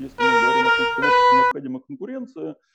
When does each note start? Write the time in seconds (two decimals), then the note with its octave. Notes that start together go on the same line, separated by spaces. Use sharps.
0.19 A#4
0.63 A#4
1.03 B4